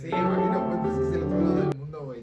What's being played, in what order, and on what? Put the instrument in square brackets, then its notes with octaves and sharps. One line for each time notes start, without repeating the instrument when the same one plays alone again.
[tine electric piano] F#3 [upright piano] A4
[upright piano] G4
A4
[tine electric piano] A3 C4
[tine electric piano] E2 [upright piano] G4
[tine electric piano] D3 F#3
[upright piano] D4
E4
F#4
G4